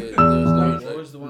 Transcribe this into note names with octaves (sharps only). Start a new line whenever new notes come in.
E2 E6
E2